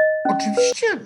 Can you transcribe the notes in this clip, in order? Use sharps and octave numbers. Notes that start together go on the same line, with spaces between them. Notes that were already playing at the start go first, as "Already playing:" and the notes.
Already playing: D#5
C#4
B4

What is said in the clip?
Oczywiście,